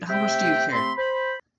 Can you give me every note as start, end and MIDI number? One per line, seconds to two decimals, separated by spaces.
0.09 0.65 48
0.09 0.65 57
0.09 0.65 76
0.09 0.65 79
0.72 0.91 48
0.72 0.91 57
0.72 0.91 60
0.72 0.91 83
0.72 0.91 84
0.97 1.36 72
0.97 1.36 83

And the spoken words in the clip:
How much do you care?